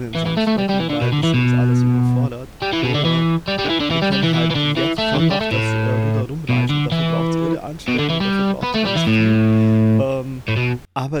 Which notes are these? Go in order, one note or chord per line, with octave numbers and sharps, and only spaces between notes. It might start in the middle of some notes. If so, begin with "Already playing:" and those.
E3
E3
A3
A3
G3
G3
E3
D3
B2
D3
E3
B2
G3
E3
B2
D3
E3
G3
G3
D3
E3
D3
E3
G3
G3
E3
E3
E3
D3
E3
A3
D3
E3
G3
A3
A2
B2
D3
E3
B2
D3
E3
G3
B3
A3
G3
E3
A2
A2
B2